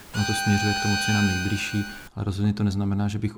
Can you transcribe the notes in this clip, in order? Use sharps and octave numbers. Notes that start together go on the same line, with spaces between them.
G5 D#6 F#6